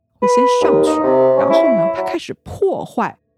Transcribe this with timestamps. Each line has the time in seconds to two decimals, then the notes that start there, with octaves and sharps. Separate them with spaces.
0.22 B4
0.61 D#2
0.87 D#4
1.03 C3
1.37 C#4
1.50 E4
1.97 F#3